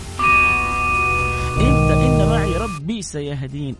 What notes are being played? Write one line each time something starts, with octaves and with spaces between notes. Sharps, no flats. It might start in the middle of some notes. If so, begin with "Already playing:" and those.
B2 D6 D#7
B1 G#2 D#3